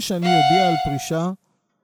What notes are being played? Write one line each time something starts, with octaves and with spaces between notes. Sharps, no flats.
F5 F#5